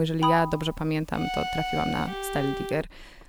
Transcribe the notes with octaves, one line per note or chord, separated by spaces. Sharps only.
G5 B5 D#6
F#5
G4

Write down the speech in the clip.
Jeżeli ja dobrze pamiętam, to trafiłam na Style Digger